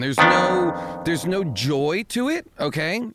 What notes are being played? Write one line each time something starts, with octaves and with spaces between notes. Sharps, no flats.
F2 D#3 B3 D4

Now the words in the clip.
There's no there's no joy to it okay?